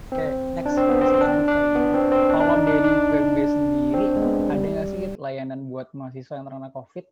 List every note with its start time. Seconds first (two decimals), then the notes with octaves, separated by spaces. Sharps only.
0.12 C4
0.66 D4
0.78 C4
0.89 B3
1.02 C4
1.14 C4
1.21 D4
1.48 D4
1.75 B3
1.94 C4
2.12 C4
2.30 D4
2.40 D4
2.48 D#4
2.67 D4
2.84 D4
3.94 C4
4.16 G#3
4.21 B3
4.49 G3